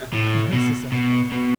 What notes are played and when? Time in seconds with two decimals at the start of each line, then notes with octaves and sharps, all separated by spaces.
0.13 A2
0.53 B2
0.92 B2
1.32 B2